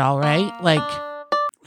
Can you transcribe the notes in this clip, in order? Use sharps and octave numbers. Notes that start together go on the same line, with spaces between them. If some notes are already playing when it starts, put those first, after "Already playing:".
A#3
D4
D5